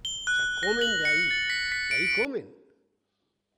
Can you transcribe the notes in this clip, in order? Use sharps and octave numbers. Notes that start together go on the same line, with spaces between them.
G7
F#6
A#6
F#7
C#7
A6
B6
B6
D7
D7